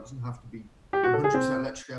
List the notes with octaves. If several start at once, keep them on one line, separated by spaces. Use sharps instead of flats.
G4
F#4
A4
G#4
C4